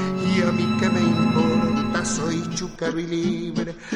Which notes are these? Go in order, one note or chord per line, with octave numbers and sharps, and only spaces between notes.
D2 G#2 B2 G#3 E6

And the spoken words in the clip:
Y a mí que me importa, soy chucaro y libre.